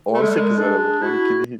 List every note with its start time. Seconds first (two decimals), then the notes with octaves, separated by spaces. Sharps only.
0.10 G#4
0.14 A3 A4
0.22 G#3
0.30 G3
0.38 G#3 A#4
0.50 A4
0.58 D4 G#4
1.02 E4 F#4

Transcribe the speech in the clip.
18 Aralık, 12 değil.